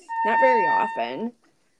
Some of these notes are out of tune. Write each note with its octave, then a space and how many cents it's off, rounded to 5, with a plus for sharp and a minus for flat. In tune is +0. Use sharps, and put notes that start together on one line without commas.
A#5 -45